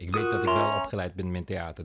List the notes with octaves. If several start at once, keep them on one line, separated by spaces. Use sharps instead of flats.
F4 F#4 A#4 D#6
C#4 E5 A#5 C6